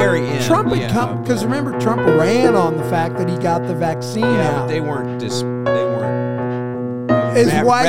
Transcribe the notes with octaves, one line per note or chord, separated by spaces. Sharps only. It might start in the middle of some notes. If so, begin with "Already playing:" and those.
Already playing: B2 B4
B2
A#2
A#2
B2
B2
B4
F3 A#4
F3 A#4
B2
B2
B2
B2
B2 B4
B2
B2
B2
B2 C#5
B2
B2
B2
A#2 D#5
F3